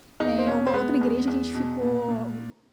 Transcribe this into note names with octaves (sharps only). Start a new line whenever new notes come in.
E2 D#4
C4
B2 C#4
C4
G#3 B3
E2
E2
B2
A#2
A#2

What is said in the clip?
é, uma outra igreja, a gente ficou